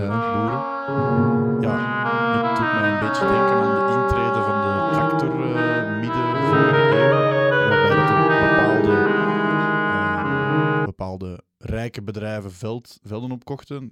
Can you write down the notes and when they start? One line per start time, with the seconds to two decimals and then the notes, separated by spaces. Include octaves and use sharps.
0.10 A#3
0.48 C#4
0.88 C#3
0.98 B2
1.07 A#2
1.17 B2
1.65 G#3
2.05 A#3
2.43 E4
2.63 D#4
2.82 D#4
3.02 C#4
3.21 G3 C#4
3.61 C#4
4.78 E3
4.88 D#3
4.98 E3
5.55 D#4
6.08 E4
6.34 C#3 E4
6.43 D#3
6.52 C#3 D#4
6.73 A#4
6.93 C#5
7.12 D#5
7.32 C#5
7.51 B4
7.71 A#4
7.90 D#3 G4
8.16 E3
8.29 D#4
8.42 G3
8.68 G#3
8.88 B3
8.94 G3
9.07 G#3
9.20 E3
9.27 G#3
9.46 D#3
10.17 G3
10.24 C#3 G#3
10.50 D#3